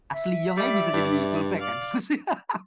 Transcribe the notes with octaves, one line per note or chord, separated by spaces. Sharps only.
E5
G3 D5
G2
D5 F5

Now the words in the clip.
Asli Youngnya bisa jadi fullback kan